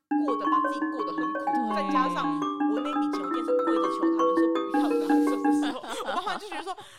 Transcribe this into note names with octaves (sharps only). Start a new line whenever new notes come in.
D4
G#4 C#6
D#4 C#6
C6
C#5
D#4
G#4 C#6
D#4
C#6
C#5
G#5
D#4
G4 C#6
D4
C6
C5
C#6
D4
G4 D6
D4
C5 D#6
E6
D4 D#6
G4 D#6
E6
E4 D#6
B4
E6
E4 D#6
D6
G4 C#6
E4
B4 C#6
E4
G4 D#6
D4
A#4
D4
G4
D4